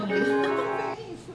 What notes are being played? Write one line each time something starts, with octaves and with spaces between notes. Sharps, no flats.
C#4 G#4 D5 F#6 G6
G#5 C6
E5 A#5 C#6 E6
G5 G#5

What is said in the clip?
eu não venho.